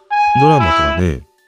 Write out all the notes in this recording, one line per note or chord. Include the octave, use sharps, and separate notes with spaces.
G#5
E4